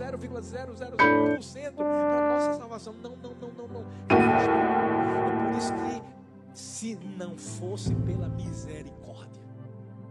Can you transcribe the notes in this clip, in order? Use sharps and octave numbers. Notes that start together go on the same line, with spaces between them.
A2 D4 B5 G6 C#7
D4
A#1 D#2 A2 F#4 D#7
D1 A1 B2